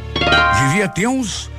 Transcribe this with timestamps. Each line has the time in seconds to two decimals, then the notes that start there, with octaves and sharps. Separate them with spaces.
0.16 C#6
0.21 F5
0.27 D#5
0.32 G5
0.37 C6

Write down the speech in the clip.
Devia ter uns.